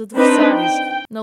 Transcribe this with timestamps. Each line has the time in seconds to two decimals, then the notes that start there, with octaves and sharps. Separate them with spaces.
0.15 C4 D4 D#4 B4
0.54 G5